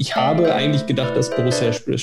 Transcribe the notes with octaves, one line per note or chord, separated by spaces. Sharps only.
E5
A3 D5 F5
G#4
C5 E5
A3
A3
E4
B4 D5
E4
G#4 C5 E5
D4 B4 D5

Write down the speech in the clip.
ich habe eigentlich gedacht, dass Borussia das